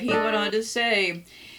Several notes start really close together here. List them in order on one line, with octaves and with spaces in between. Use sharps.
D#5 D4 A4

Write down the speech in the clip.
He went on to say,